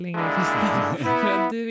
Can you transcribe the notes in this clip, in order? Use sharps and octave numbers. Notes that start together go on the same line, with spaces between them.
A#2 D3 G#3 D4 E4
B3 E4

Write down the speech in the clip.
längre är kristen. För att du